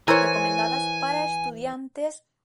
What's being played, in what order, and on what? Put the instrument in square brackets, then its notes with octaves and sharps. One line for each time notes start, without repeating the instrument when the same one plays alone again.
[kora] E3 [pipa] A#4 C5 C#5 [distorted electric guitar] G#5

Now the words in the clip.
recomendadas para estudiantes